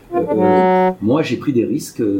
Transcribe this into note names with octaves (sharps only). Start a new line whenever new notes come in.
F4
F3
D4
F#3